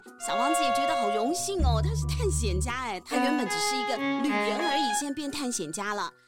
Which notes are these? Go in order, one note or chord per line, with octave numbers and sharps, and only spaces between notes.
C#5 F5
D2 D#3
B3
G#4
C#4
G#3
G#5